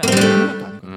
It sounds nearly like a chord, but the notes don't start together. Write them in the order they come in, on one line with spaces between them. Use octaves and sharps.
A#3 C4 G3 D4 A3